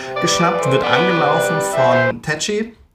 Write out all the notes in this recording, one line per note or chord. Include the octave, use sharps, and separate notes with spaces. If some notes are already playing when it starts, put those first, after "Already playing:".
Already playing: C3
B4 D5
G3
B4 D5
E3
A4 C5
C5
B3 B4 D5
C3
G3
E3 C5 E5
C5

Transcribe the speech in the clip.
geschnappt, wird angelaufen von Tetschi